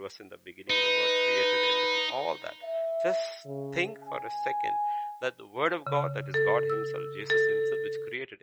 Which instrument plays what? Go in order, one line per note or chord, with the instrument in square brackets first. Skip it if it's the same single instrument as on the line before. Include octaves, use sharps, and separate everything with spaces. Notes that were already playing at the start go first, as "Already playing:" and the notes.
[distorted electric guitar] D#4 [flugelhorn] B4
[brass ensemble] E5
C#3
G#5
[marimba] C#3
A4
E6
A4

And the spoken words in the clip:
was in the beginning, the word created everything, all that. Just think for a second that the word of God, that is God himself, Jesus himself, which created